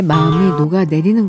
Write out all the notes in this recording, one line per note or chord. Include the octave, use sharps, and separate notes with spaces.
C#3 D6
D3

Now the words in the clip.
마음이 녹아내리는